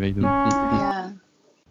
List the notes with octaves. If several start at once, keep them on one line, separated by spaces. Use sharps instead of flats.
C#4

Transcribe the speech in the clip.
wegdoen. Ja.